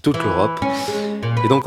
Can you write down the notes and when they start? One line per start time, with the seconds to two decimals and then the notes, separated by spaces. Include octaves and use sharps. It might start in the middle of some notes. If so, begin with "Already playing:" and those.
0.14 E3
0.62 C#4
0.88 G#3
1.23 A#2
1.37 B4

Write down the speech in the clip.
toute l'Europe. Et donc